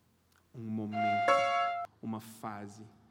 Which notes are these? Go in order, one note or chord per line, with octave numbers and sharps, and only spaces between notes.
F5
C#5 E6